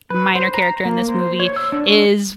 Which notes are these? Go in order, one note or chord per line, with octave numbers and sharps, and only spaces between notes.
B4
C5
A#5
A#3
C5
C#5
E6
D4
C#6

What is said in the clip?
minor character in this movie, is